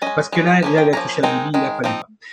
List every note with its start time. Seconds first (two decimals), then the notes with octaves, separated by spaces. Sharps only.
0.02 G#3 C#4 D#5
0.32 G#3 C#4
0.63 F3 A#3 C#4
0.78 G5
0.93 F3 A#3 C#4 A#5
1.23 D#3 G#3 C4 D#4
1.54 D#3 G#3
1.84 F3 C4 D#4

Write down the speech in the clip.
Parce que là, il a touché à Bibi, il a fallait pas.